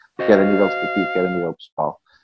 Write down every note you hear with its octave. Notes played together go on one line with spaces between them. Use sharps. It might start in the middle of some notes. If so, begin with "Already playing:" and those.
F#4 C5 D#5 F5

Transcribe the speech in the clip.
quer a nível desportivo, quer a nível pessoal.